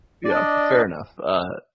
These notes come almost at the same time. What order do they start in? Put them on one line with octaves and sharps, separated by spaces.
D5 D4 D#5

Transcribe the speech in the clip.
Yeah, fair enough. Uh,